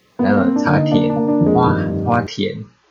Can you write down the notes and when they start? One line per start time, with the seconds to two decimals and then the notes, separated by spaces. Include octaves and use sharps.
0.19 A#3 B3
0.37 C4
0.43 A#3
0.56 D4
0.67 D3 D4
0.74 D#4
0.91 A#3 D4
1.10 D4
1.16 A#3
1.28 D4
1.41 F2
1.46 G#3
1.65 G2 D#3
1.89 G2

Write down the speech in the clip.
还有茶田花花田，